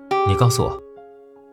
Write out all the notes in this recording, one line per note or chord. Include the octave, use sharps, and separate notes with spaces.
G4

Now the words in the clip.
你告诉我。”